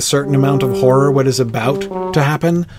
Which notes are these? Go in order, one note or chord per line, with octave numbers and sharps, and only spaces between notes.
G3
G3
F#3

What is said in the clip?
certain amount of horror what is about to happen